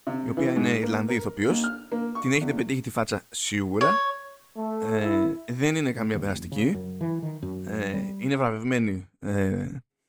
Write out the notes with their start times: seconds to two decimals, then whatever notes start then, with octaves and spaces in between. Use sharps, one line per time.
0.07 C3
0.37 E3
0.56 G#2
0.83 A#3
1.08 A#4
1.50 D#2
1.64 F6
1.92 A#3
2.15 C#6
2.41 E2
3.81 C#5
4.57 A3
5.02 E4
5.97 A2
6.14 D#2
6.34 F1
6.52 C#3
6.74 F#2
7.01 E3
7.22 D#3
7.42 F#2
7.94 G3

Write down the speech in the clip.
η οποία είναι Ιρλανδή ηθοποιός. Την έχετε πετύχει τη φάτσα σίγουρα. Ε, δεν είναι καμία περαστική. Ε, είναι βραβευμένη ε,